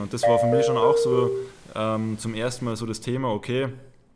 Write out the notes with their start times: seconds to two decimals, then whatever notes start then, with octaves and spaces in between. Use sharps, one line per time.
0.23 D5 F5
0.52 A#4
0.82 A#4
1.12 G4